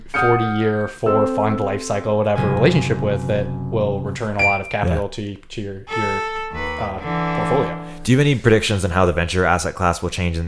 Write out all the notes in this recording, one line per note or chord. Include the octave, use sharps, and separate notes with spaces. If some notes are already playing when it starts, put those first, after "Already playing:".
F#5 D#6 F6 G6 C#7
C4 A4 E6
F#1 C3 G#5
D7
A4
D#2 B4
D3 E3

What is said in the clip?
40 year four fund life cycle whatever relationship with that will return a lot of capital to to your your uh, portfolio Do you have any predictions on how the venture asset class will change in,